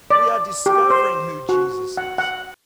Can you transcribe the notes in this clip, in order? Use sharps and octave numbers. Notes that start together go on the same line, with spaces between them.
D5
G4
C5
F#4
F#5
F#5